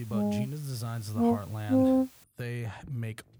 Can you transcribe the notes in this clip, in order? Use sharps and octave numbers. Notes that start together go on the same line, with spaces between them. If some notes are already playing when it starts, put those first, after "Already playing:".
G#3
A#3
C4